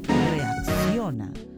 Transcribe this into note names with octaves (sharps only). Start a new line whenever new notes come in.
D#2 D3 F3 G#3 B3 A#5
F#5
F#2 D#3 F#3 D#5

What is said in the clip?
Reacciona,